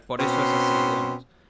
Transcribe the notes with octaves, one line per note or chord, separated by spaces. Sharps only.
B2 C4 C#4 C6